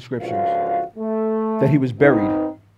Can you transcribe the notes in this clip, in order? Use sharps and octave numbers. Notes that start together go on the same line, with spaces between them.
C#2 D3 F3 F#4 F5
A3
B3 C4 D#4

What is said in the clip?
scriptures, that he was buried,